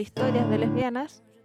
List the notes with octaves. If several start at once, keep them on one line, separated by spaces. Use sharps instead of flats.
A2 D3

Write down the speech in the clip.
historias de lesbianas,